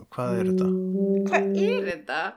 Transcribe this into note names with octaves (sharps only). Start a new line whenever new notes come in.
F#3
G3
G3